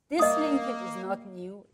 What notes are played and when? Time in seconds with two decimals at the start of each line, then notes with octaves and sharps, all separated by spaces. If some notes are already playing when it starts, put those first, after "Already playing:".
0.19 A#3 D#5 D#6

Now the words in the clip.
This linkage is not new.